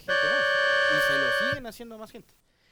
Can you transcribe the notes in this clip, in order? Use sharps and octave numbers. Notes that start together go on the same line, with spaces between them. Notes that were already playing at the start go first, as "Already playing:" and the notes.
C#5 D5 F#6 G6